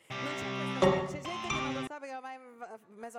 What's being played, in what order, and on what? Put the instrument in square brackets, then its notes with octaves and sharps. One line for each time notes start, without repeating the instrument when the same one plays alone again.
[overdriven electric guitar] C3 G3
[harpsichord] F#3 A#5
[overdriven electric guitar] A2 C6
[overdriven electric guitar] C4 G4 [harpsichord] D6